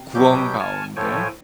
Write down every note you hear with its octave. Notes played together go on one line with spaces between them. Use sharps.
B2 F#3 G4 G6
G#5 A5 C#6 F6
A2 F3 A4 C#5 G5 G#5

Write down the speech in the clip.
구원 가운데